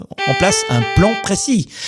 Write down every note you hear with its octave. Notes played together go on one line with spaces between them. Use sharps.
G4
A4
G4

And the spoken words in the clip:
en place un plan précis.